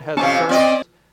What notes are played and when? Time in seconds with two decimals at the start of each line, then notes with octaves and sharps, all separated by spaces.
0.17 F2 C3 F3 C#4 A5
0.49 C4 D5 D#5